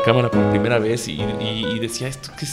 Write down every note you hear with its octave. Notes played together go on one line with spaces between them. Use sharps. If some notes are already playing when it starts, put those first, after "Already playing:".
Already playing: C#5
G#2 G#3 B3
A2 G#3 B3
B4